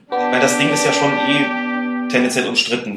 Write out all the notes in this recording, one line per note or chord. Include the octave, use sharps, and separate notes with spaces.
B3 D4 G4